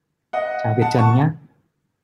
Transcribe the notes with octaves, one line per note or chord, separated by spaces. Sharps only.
D#5 F#5
F#5 A5
A5 C#6